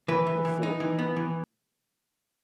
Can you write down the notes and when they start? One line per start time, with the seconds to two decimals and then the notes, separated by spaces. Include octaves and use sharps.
0.08 E3 B4
0.27 E3
0.45 E3
0.63 D#4
0.80 E3
0.99 B3
1.16 E3